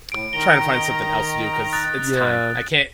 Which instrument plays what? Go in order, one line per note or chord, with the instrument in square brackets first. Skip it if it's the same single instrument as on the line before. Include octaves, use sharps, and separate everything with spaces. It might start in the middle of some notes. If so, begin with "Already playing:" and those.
[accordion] A2 [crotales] D7
[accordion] D#3 A#5 [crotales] G7
[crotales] D7
D#6 F#6 A6